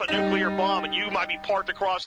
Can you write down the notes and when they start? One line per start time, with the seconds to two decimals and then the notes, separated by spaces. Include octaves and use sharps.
0.08 G3 D#4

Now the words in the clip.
a nuclear bomb and you might be parked across